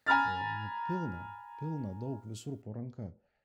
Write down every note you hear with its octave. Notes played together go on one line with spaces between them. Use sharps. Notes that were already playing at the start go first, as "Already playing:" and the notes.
G#5 A#5 B5 F6 A6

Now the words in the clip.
e, nu, pilna, pilna, daug visur po ranka.